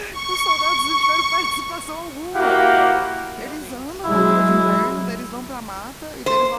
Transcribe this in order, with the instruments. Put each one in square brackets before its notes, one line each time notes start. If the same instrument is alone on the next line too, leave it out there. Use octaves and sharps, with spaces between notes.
[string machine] C#6
[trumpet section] A#3 E4 F#4 G4 F5 F#5
[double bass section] F#3 G#3 [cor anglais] E4
[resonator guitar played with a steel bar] C5